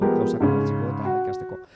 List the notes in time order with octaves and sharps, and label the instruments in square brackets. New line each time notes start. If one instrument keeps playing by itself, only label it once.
[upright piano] F3 G#3 B3 G4 A#4
G#2 C#3 C#4
F#4